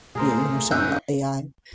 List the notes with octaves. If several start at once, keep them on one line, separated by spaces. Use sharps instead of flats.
A#2 A3 G#4 A#4 C5
F#2 D3 D#4 D#5 E6 F#6 G6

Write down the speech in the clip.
也用上了 AI，